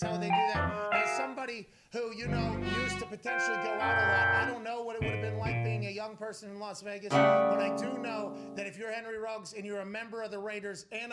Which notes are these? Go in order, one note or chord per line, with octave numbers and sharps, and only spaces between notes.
F3
G5 A#5
F2 E3 D4
G#3
F#4 G#4 A#4 E5 F5
G1 F3
F#4
F4 C5 G5
F#2 A#2 A4 G5 B5 G6
G#2
A#2
C#3 G3 A3 D5 E5 F#5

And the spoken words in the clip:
How would they do that? As somebody who, you know, used to potentially go out a lot, I don't know what it would have been like being a young person in Las Vegas, but I do know that if you're Henry Ruggs and you're a member of the Raiders and